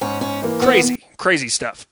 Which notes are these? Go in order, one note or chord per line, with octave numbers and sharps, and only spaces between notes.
G#2 C#4
C#4
E3 A#3
B3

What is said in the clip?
crazy, crazy stuff.